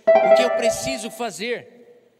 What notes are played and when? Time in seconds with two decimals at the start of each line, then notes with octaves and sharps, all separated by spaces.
0.07 E5
0.15 G5
0.23 F5
0.31 E5
0.39 D5